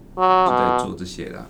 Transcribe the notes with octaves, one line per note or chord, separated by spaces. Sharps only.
F#3
B2